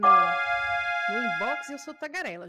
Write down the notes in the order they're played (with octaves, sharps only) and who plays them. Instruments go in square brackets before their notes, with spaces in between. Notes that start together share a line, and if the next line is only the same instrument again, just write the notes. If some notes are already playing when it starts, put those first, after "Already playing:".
[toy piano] C#5 F#5 D6 [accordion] F5 G#5